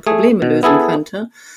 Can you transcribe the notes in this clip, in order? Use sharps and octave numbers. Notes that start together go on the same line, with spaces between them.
A3 G#4
B2
B3 E4 G#4 A4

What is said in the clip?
Probleme lösen könnte.